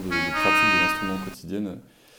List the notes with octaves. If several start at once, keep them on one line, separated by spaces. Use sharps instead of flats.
C#4
D#4